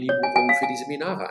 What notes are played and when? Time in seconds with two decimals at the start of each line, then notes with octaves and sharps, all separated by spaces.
0.09 C#5
0.23 G#5
0.36 G#5
0.49 F5
0.63 G#5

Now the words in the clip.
die Buchungen für die Seminare